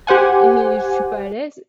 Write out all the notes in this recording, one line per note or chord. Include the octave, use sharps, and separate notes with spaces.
G4 C5 F#5 G#5